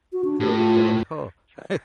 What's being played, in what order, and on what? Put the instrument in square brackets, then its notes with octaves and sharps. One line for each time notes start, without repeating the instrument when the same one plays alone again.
[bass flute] F#4
D4
[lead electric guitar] A2 [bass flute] G4
[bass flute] F4